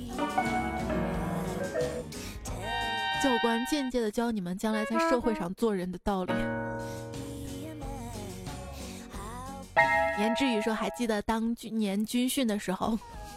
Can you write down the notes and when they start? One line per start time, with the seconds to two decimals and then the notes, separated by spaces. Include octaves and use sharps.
0.18 D4 A4 A#5
0.38 A3 A#3 E4 F#5
0.90 G#1 E3 F#3 A#3 D#5
1.60 C#5
1.74 B4 D#5 E5
2.65 G5 A#5
4.73 C#5
4.94 E4
5.23 D#4
6.28 A#2 D#4 C#5 A#5 F#6
9.77 E5 G#5 A#5 A#6 C7